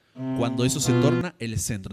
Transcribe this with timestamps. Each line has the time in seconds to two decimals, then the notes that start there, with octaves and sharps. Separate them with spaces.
0.17 C3
0.82 B2 F4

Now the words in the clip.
Cuando eso se torna el centro.